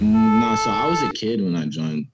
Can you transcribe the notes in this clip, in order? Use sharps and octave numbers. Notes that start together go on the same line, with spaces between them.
A4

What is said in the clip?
No, so I was a kid when I joined.